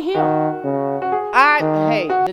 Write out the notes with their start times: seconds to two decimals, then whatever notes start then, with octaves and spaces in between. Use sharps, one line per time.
0.15 D#3 F#4
0.64 C#3
1.02 F#4
1.12 G#4
1.61 D#3
2.10 F#4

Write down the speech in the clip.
healed. I, hey, the